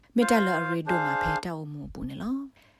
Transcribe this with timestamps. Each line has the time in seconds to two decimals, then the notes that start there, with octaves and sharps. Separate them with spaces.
0.21 F4 C5 F5
0.86 D4 G#4 C5 F5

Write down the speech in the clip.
မေတာလရီဒိုမှာဖဲတာအမှုပူနေလော